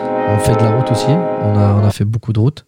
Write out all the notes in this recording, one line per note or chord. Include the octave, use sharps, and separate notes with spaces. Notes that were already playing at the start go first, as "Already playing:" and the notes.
Already playing: B2 G#3 C4 D#4
D#5
A4
G#4
F#4
A2 F#3 A3 F4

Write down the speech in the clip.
on fait de la route aussi. On a on a fait beaucoup de route.